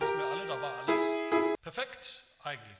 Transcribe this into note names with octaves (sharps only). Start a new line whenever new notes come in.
G4 A#4
E4 G#4
E4 G#4